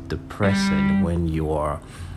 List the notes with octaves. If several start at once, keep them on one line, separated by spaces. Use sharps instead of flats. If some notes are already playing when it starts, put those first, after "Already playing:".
G3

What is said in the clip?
depressing when you are